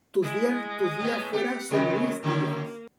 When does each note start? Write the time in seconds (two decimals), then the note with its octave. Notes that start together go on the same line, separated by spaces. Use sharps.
0.23 G#3 E4
1.00 A2 A3 B3
1.33 B3 C4 G4 F#5
1.71 C3 D#3 F#3 G#3 A#4
2.23 A2 C#3 F#3 A#3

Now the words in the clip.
Tus días, tus días fuera son mis días.